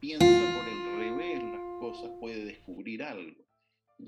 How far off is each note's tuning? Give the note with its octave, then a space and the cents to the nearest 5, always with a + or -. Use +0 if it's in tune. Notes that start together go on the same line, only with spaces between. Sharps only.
F4 +15